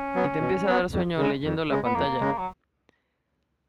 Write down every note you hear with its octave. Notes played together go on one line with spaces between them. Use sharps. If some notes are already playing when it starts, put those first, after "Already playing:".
Already playing: C#4
F#3 B3
B2
F#3 B3
F2
C#3 G#3
F2
C#3 G#3
B3
F2 A#3
C#3 G#3
F#3